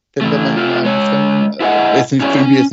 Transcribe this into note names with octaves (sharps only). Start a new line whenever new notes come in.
E3 A3
A3 F4
G#3 C#5
E4 F4 G#4 C5 D#5 F#5
C#4 E4 G#4 A4 C#5 D5
C#4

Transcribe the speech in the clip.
Denn wenn man in einem fremden, äh, jetzt bin ich jetzt